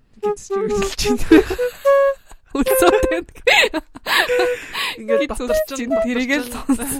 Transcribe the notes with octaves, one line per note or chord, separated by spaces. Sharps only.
G#4
G4
A4
G#4
G4
G#4
A4
B4
C#5
C5
B4
C#5
D#5
E5